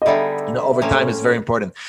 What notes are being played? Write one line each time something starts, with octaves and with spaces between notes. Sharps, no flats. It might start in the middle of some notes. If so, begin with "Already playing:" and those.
D#5
D3 G3 B3 D#4 G#4 D5 E5
A2 F3 A#3 C#4